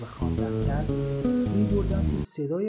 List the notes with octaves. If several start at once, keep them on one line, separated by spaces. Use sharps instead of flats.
E2
A2
G1
C#3
B3
G#2
G#1
D#2
D2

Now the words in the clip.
به خواندن کرد پی بردم که صدای